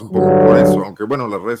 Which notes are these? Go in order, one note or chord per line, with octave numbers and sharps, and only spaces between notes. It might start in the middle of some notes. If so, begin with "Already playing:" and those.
G2 D3 F#3